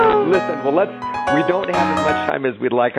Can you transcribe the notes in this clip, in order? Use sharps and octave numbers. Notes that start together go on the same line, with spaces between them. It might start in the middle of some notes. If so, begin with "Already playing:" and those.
Already playing: B2 G#3 B3 C#5 F#5
D#5 G#5
B5
G#5
C#5 F#5
F#2 F#3 D#4 D#5 G#5
D#5
F#5